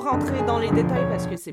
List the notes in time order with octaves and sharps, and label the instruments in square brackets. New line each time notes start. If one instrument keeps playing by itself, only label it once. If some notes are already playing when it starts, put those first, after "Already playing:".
Already playing: [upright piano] G4
F#1 F2 D3
G#4
E1 D2 D3 F3
C#5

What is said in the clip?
rentrer dans les détails parce que c'est